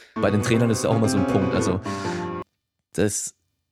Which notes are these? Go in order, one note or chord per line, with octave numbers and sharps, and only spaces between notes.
A2 A3
B2 B3
B2 B3
C3 C4
C#3 C#4
C3 C4
C#3 C#4
B2 B3
B2 B3
A2 A3
G2 G3
F2 F3